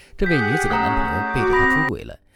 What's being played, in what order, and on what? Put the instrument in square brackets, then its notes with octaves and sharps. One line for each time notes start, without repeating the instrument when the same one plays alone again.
[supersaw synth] G4 G#4 F#5 [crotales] G6 B6
[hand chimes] A3 F#5 A#5 [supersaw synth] C#4 [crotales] D#6
[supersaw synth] F#4 D6
[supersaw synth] C4 [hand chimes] B5 [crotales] D#6 A#6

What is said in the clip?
这位女子的男朋友背着她出轨了。